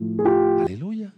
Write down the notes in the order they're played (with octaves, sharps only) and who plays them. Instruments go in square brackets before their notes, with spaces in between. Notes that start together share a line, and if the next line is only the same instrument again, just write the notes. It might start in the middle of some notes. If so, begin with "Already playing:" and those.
Already playing: [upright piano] A2 F3 A3
G#4
F4 G4